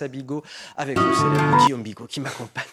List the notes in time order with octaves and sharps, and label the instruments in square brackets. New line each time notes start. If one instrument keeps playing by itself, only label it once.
[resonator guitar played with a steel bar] C#4 D#5 [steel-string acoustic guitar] E4 F#4
[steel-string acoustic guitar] D3
[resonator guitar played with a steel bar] B2 F3
[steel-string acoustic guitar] B3 [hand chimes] A#5 B5